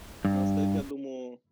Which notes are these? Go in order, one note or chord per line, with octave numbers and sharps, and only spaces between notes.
G2